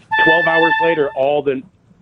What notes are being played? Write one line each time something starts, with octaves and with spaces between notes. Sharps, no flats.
A5